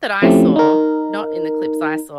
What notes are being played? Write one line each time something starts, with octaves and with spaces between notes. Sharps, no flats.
F3 A3 C4 C#4 E4 G4
D#4 A#4